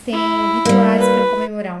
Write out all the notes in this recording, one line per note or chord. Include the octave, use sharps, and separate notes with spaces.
E4
G3 A#3
B4